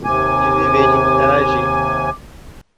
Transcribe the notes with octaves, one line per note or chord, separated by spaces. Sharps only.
D#2 C3 G#5 D6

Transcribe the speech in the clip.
de viver de interagir.